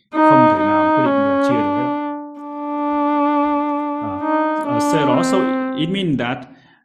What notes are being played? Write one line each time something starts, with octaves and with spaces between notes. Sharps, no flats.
D#4
D#4
C#4
D4
D4
D#4
D4
C4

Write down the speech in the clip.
không thể nào quyết định là chia được hết đâu uh, uh, said also it means that